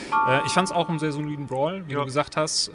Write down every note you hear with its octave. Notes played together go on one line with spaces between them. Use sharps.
A5 C#6 D6 F6